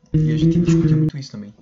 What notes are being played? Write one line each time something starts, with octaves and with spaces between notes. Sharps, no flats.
D#3
E3
F3
E3
D#3